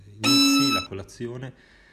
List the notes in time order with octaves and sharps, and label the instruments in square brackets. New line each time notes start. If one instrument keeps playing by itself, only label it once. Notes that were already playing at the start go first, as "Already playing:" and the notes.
[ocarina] C#4 [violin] E6